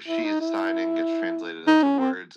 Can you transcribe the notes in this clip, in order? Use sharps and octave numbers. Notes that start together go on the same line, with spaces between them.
E4
D#4
E4
D#4
C#4
C4